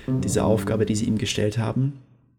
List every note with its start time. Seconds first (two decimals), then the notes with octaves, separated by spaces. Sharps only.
0.08 C3
0.19 F#2
0.30 D3
0.40 G2